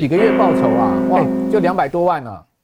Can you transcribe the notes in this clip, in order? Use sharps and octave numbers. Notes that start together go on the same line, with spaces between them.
F#3 G#3 C4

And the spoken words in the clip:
几个月报酬啊？哇，就两百多万呢。